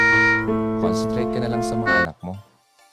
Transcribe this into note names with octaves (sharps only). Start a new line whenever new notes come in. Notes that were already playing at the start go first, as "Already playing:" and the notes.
Already playing: A2 A#4
A2
A3
A3
F4
F4
C4 F#4